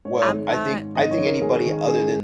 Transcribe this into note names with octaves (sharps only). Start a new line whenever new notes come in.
G#2 C#5
G#1
G#2
G#2
G#1 D#5
C#5
G#1
A#4
G#1 G#4
D#3
C#3 G#4